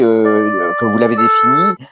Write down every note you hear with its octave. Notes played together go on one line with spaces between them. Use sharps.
D5
A4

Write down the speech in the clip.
euh, que vous l'avez défini,